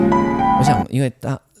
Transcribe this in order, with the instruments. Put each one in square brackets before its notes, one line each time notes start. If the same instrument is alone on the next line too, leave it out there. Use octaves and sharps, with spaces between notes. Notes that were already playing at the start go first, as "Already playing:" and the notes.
Already playing: [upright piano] D#2 C#3 F3 G#3
B5
G5
F#5